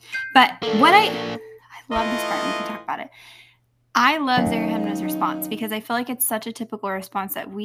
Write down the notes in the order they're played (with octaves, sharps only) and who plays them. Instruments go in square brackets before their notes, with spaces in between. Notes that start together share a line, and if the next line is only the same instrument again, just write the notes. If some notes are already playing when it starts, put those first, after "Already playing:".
[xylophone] G6 C7 D#7
[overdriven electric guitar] A#3 D4 [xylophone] A4
[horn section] E3 A3 F4 D#5
[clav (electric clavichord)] D#2 [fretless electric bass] F#3 C#4 [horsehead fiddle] D#4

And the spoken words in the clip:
But what i i love this part and we can talk about it. I love Zerahemnah's response because i feel like it's such a typical response that we